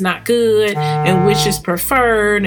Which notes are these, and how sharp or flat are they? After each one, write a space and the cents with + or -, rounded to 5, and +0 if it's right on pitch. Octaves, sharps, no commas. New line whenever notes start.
D3 +45